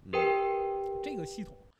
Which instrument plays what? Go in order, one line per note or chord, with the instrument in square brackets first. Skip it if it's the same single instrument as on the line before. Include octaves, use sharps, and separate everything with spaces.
[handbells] G4 A#4 B4 G5